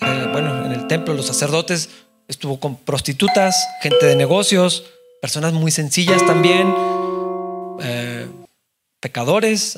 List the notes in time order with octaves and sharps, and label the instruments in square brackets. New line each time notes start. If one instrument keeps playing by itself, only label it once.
[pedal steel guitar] A3 C4 F5
[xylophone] F#5
B4
[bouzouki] F#3 F4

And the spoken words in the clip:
eh, bueno, en el templo, los sacerdotes, estuvo con prostitutas, gente de negocios, personas muy sencillas también, pecadores,